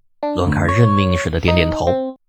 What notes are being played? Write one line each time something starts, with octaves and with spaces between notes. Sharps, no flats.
D4
D2
C#5
D#4
C4